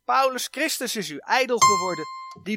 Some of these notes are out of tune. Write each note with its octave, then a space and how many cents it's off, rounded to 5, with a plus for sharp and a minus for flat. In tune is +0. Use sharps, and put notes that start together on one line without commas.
C6 +10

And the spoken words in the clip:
Paulus, Christus is uw ijdel geworden, die